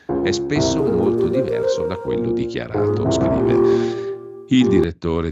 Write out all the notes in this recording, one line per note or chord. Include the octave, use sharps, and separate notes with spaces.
C#2 C#3
C2 C3
G#4
A#2 A#4
G4
G4
C5
A#4
C5
A#4
A#2
G#2 G#4
A#2
C2 C3
C2 C3
A#2 G4
A#2 G4